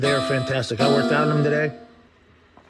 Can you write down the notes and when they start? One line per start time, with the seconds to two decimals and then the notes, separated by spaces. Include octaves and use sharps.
0.03 C4 E4 D6 D#6
0.80 A#3 B3 E4 F4 G4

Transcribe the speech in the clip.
They are fantastic. I worked out in them today.